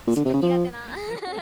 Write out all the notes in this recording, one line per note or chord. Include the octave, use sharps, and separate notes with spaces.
A#2
D3
C3
C#3
F3